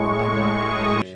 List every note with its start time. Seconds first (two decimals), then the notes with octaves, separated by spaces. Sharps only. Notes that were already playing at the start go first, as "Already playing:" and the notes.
Already playing: A2 G#3 C#6
0.30 C#6
0.71 D#6